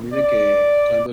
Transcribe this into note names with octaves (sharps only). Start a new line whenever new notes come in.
D5